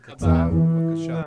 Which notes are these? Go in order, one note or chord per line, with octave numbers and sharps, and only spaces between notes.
E2
E3